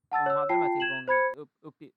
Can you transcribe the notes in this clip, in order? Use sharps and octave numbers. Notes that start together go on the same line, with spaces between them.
F#5 A5 E6 A6
C#5 E6
F4 G5 A5 C7
G#6 E7 F#7
C5 B5 G#6 C#7